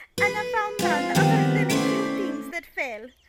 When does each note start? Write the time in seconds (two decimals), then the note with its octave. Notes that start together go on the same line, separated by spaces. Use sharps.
0.18 B4
0.79 G#3 C4 F4
1.15 D#3 G3 B3 C4
1.70 A3 C#4 E4 C5 D5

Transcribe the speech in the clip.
and have found none other than a few things that fell.